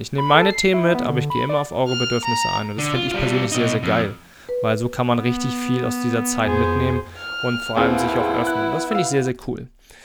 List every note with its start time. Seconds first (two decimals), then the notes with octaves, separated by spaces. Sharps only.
0.18 B5
0.35 A4
0.50 C7
0.74 E4
0.95 B3
1.08 D3
1.30 B5
1.49 D5
1.86 F6
2.23 A#5
2.78 D3
2.94 F4
3.11 G3 F4
3.52 B2 D#4
3.83 F2
4.49 B4
5.14 B3
6.45 F2 G#4 C5
7.18 F6
7.76 D#2 B3 C4 E4 G#4
8.47 F#6
8.91 F5 E6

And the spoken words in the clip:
Ich nehme meine Themen mit, aber ich gehe immer auf eure Bedürfnisse ein. Und das finde ich persönlich sehr, sehr geil, weil so kann man richtig viel aus dieser Zeit mitnehmen und vor allem sich auch öffnen. Das finde ich sehr, sehr cool.